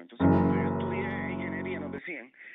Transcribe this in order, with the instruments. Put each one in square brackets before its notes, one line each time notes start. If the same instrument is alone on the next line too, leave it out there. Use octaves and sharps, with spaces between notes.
[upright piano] F#1 F#2 E3